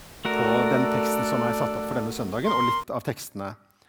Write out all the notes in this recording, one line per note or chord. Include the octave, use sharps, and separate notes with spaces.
A3 D4 F#4 A4 A#4 D5
A#4 C6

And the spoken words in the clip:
på den teksten som er satt opp for denne søndagen, og litt av tekstene,